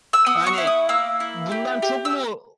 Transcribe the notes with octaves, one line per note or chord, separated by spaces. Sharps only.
E6
B3 D#6
C#6
E4
D#6
A#3 E6
E4
G4
G4
E6